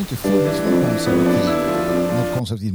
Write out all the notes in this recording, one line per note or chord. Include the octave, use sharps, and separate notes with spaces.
G2 D4
E3
F2 D4
E3
F2 B3
D4
E4
F3
F2 D4
F3